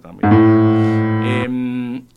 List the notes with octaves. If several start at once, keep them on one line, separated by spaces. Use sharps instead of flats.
G#2
A2